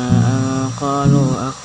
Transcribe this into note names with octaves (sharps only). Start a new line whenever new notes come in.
A#2 F3 A#3
C#3 F3 A#3 D4